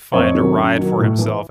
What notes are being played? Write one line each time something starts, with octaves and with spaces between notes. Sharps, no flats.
F2 C#5
C3 D#3 F#3
F#2
D#3 F#3
A2
E3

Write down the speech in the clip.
find a ride for himself,